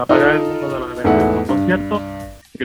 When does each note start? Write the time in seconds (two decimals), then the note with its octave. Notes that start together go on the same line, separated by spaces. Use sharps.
0.09 D#4 F4 A4
1.04 E2 G#2 A3 B3 E4 F#5
1.49 G2